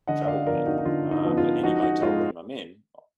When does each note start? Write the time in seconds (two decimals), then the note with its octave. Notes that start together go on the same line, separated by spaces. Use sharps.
0.07 D3 D#5 F#5
0.27 D5 F5
0.47 F3 B3 A#4 D5
0.66 D#4 F#4
0.78 D#4
0.85 D3 F4
1.11 D#4
1.25 F3 B3
1.37 F4
1.63 F3 D#4 F#4
1.82 D#4 F#4
2.03 G#3 D#4 F4